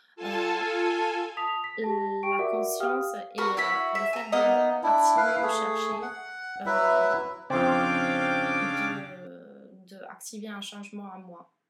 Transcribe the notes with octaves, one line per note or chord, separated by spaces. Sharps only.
F4 A4 G#5 A5
A5 D#6 B6 F7
B6
G4 A5 A#6
G4 G5 C#6 D7
F#4 A#4 D5 E5 F#5 D6
G4 F5 G5 D#6 F6
F#4 A#4 B4
E4 F#4 B5
E5
G#5 A#5
A#3 B3 D#4 D#5
D4 E4
E4 B4 F5
A3 G#4
F#5
F#3 E4 B4 E5
F2 C#3 C4 D4 F5 G5 D6